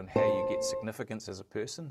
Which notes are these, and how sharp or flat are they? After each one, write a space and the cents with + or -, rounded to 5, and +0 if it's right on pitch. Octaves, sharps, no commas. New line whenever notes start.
C5 +25 A5 +0